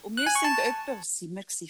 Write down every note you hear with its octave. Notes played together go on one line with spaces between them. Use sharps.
F#6
G#5
C#6
A5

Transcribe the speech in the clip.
Und wir sind etwa, was sind wir gewesen?